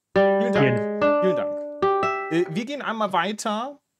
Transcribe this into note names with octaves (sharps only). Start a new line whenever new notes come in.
G3
G#3
D4
G4
E5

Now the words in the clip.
Vielen Dank. Gerne. Vielen Dank. Äh, wir gehen einmal weiter.